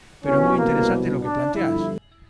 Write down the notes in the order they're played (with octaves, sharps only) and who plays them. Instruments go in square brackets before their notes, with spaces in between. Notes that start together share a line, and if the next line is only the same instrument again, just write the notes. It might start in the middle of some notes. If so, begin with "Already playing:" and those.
[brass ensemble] C2 B2 C#4
A#3
D4
G1 G2 D3 F3 E4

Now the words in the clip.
pero es muy interesante lo que planteás.